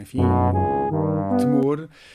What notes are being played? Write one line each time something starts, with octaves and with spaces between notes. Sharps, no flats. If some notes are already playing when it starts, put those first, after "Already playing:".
B1 F#2 B2
G#1 C#2 G#4
G2 D#3
B3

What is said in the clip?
enfim, temor.